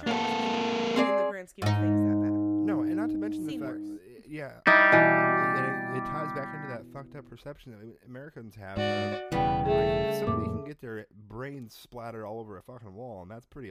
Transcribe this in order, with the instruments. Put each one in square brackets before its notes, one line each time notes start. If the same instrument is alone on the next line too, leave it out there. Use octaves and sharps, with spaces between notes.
[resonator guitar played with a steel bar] A2 B3 [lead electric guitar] A#3 A4
[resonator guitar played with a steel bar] C4 G#4 D5
[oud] G#2 D#4
[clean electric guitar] G3 [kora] D#4 E4
[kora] B2 E3
[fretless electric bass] G#2 [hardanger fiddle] F#4 D5
[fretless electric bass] E1 E3 [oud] C#3 G3 [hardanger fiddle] B3
[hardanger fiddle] A3 [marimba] G#4
[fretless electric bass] F2 A2 A#3 [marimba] D6